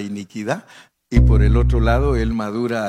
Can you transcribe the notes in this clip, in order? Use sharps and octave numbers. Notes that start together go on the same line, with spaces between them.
B1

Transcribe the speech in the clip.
iniquidad y por el otro lado Él madura